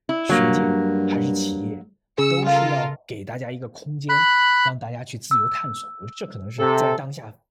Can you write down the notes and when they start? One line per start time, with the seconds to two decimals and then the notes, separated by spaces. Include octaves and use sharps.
0.09 E4
0.29 G2 F#3 A#3
2.18 C#3 G#4 E6 C#7
2.47 F4 A4 A#4 F5
4.09 B5 F#6
5.31 E6
6.59 C3 A4